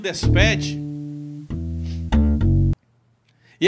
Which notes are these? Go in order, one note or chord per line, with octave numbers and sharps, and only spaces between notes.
D1
D3
E2
D2
F#1